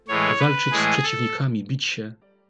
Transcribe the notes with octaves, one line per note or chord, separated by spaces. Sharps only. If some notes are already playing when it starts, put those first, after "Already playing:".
A2 E3 G#3 C#5
B4
A2 E3 G#3 G#4
A4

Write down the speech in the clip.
walczyć z przeciwnikami, bić się,